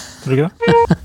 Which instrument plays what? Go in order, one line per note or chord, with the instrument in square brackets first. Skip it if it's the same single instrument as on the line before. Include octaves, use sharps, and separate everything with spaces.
[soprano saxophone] A#4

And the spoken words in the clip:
tror du ikke det?